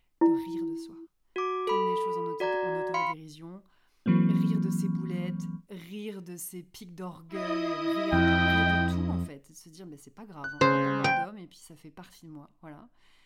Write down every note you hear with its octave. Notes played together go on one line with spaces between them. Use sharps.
E4
F#4 D6
A4 B5
F#4 D5 A#5 G#6
F5 B5 C6 C#7
E3 F#3 A#3 C4
E4 D#5 D#6
F2 G5
F#6
C#3 C5
G5